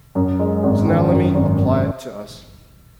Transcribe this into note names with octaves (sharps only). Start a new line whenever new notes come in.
F#2
G#3
G#1
D#3
F#2
G#1
G#1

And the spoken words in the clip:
So now let me apply it to us.